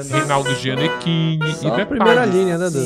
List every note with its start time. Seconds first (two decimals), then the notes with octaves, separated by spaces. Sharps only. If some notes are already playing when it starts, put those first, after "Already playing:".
0.13 B2 F#3 D#4
0.45 B4
0.76 B2 F#3 B4
1.41 F#2 E3 A#4
1.74 B4
2.06 A#2 F#3 B4